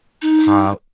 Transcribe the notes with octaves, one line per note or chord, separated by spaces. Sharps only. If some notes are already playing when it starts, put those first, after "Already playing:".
D#4